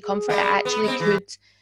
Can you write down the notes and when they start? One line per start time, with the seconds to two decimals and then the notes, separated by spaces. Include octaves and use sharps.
0.02 G#4
0.29 G3 G#3
0.65 B3
0.83 G#3 B3 C4
1.00 E3 G#4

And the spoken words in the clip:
comfort. It actually could